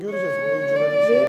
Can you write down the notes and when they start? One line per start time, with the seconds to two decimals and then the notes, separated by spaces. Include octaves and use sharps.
0.10 C#5
0.76 D5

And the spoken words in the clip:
göreceğiz oyuncuların şeyini.